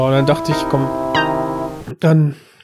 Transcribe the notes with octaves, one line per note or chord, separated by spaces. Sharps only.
E4
C3 D#4 A#4
D#3 D#5 G#5 A#5 G6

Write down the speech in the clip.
und dann dachte ich, komm, dann